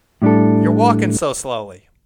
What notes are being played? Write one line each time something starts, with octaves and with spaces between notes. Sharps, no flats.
A2 G3 D4 A4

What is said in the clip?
You're walking so slowly.